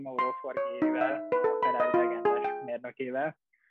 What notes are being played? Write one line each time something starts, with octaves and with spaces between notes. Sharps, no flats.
C6
C#5
D#4
E5
B4
A4
B5
D#5
F4
G#4
G5